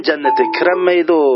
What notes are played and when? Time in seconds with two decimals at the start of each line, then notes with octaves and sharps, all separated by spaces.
0.25 A5
0.42 E4
0.55 F4
0.73 G#4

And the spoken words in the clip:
jannati kirolmaydi